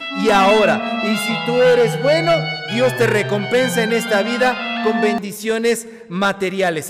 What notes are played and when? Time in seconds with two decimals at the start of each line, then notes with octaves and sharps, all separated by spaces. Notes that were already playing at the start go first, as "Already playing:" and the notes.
Already playing: E5
0.09 C#4
0.27 B3
0.44 A3
0.61 A3 D#5
0.78 A#3 E5
0.96 A3 E5
1.13 G#3 F5
1.30 E3 E5
1.47 E3
1.53 F5
1.65 E3 G5
1.77 F#5
1.83 D#3
1.99 D#3 F#5
2.16 D#3
2.34 D#3
2.68 C3 G#5
2.86 A5
2.92 B2
3.04 A#5
3.16 C3 G5
3.38 C3 F#5
3.53 F#3 G5
3.62 F3
3.73 F3 G5
3.84 F#3
3.90 F5
3.98 A#3
4.08 A3 G5
4.24 G#3 F5
4.41 G#3 D#5
4.52 F5
4.59 A#3 E5
4.77 A5
4.94 A5